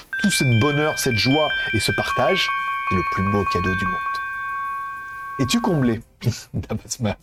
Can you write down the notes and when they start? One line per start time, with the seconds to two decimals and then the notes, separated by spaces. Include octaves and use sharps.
0.13 G6
0.32 D7
0.52 G7
0.72 D7
0.91 G6
1.11 D7
1.31 G7
1.50 G6
1.70 D7
1.89 G6
2.10 C#6
2.29 C#7
2.48 C#6
2.68 C#6
2.87 C#6
3.07 C#6
3.27 C#6
3.46 C#6
3.66 G6
3.86 C#6
4.06 C#6